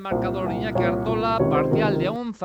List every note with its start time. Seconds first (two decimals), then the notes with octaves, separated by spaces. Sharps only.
0.11 C2 A#2 C5
0.43 C2 A#2
0.75 C2 A#2 C#5
1.08 C2 A#2
1.40 C#2 C3 D#3 C#5
1.55 C5
1.71 C#2 C3 D#3 A#4
1.93 A#4